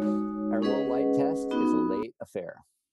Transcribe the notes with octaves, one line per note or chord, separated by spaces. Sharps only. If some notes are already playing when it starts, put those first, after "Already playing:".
Already playing: G#3 D#4 F#4 C#5
C#4 G#4 B4 D#5 F#5
B3 D#4 F#4